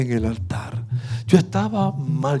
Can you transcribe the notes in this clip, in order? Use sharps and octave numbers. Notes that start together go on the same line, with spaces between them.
E2
F#2
G#2
A2
B2
A2
G#2
A2
C#3
D#3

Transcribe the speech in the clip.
en el altar. Yo estaba mal,